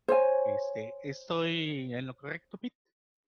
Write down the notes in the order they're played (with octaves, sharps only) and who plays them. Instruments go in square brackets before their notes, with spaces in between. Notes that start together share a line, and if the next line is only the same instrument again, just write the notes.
[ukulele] C5 C#5 G#5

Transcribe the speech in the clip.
Este, ¿Estoy en lo correcto, Pete?